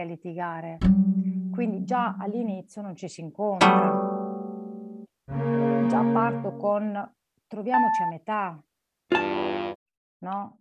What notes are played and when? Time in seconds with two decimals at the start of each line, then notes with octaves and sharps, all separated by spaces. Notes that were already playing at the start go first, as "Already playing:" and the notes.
0.81 F#3 G3
3.61 F#3 G3 A3 B3
5.30 C#3 A#3
7.74 A5
9.12 E2 G2 F4 A5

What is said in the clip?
a litigare. Quindi già all'inizio non ci si incontra. Eh, già parto con troviamoci a metà, no?